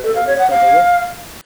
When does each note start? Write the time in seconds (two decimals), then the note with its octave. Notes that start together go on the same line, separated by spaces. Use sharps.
0.04 A4
0.15 F5
0.27 C#5
0.39 F#5
0.50 F5